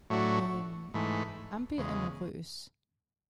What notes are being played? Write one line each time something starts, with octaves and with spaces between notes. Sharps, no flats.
A2 F#3 A3 D4 F#4
G#2 E3 A3
E2 C#3 G#3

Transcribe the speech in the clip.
øhm, ambiamorøs,